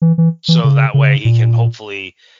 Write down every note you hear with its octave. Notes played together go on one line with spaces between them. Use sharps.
E3
E3
E3
C#3
C#3
A#2